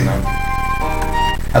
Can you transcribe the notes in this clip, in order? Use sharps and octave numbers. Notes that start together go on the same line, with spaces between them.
G5 C6
D#3 G3 G4
A#5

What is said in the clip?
né? É